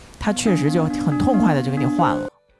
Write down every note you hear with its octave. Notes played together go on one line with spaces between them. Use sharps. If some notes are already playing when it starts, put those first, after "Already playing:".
B3
D4
B3
D4
D4
B3
B3
D4
C5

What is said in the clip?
他确实就很痛快的就给你换了，